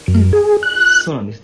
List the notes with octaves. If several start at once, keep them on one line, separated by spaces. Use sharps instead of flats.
F#2
G#4
F#6